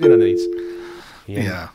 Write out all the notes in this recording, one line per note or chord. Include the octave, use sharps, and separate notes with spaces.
F4 A4